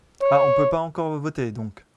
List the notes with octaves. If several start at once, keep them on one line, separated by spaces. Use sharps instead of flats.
C#5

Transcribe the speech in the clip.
Ah, on peut pas encore voter, donc?